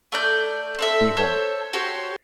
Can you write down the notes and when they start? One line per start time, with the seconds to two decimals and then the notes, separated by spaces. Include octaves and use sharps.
0.12 A3 D5 G6
0.79 C4 A4 E5
1.17 A4 C5 C#5
1.73 F#4 G4 C5 C#5